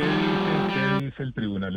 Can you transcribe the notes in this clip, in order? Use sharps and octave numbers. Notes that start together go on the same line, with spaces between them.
F3 G3
G3